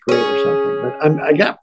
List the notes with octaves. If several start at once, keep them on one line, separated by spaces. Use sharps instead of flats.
C#4 G#4